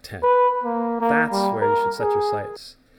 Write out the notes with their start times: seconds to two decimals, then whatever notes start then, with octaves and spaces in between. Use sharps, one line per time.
0.23 B4
0.64 A#3
1.01 A#3
1.32 G3
1.61 A#4
2.00 G#4